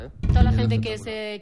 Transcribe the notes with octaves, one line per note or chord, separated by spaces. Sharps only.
G2
C3
F2
A2